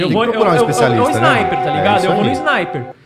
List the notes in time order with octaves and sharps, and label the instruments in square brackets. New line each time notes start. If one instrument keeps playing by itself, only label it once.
[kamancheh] C4 F#4